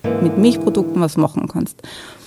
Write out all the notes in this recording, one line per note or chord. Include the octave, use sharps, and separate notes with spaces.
G#2 D3 E3 A#3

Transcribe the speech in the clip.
mit Milchprodukten was machen kannst.